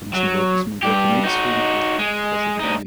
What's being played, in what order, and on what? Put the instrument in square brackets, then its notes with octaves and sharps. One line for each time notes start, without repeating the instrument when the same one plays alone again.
[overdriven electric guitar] F#3
G2 G4
D#4 F#4
G#3
D2 D#4